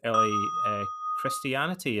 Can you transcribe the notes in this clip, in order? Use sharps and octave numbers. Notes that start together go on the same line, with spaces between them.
D#6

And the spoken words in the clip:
early uh, Christianity